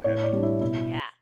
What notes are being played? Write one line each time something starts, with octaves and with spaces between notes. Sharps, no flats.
A2 C#5
D5
G3 D4
E4
B2 E4